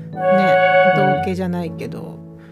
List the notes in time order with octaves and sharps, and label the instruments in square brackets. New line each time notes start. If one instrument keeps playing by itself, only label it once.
[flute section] C#5 [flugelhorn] F#5